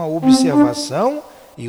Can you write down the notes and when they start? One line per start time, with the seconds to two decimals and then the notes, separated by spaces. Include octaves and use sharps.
0.25 C4
0.53 D4